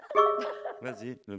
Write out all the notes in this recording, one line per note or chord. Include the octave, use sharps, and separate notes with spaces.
G4 G#4 D#5 C#6 E6